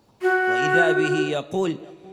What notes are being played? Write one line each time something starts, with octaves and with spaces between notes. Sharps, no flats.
F#4